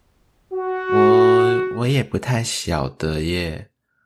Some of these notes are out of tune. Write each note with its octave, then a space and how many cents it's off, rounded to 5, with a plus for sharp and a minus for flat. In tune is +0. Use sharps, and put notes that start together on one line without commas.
F#4 +5